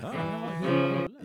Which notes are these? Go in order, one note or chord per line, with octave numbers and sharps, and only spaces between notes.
E3
C#3 F3